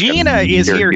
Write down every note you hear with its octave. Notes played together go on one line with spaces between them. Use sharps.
F2
F2
F#2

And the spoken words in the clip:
Gina is here Syracuse